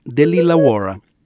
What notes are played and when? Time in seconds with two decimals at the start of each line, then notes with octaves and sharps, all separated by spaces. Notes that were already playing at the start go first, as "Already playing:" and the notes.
0.20 A4
0.37 B4
0.54 C#5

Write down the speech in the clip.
dell'Illawarra.